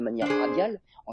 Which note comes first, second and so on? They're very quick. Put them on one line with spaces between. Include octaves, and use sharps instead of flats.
D4 C5 G#4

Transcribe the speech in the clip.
manière radiale, en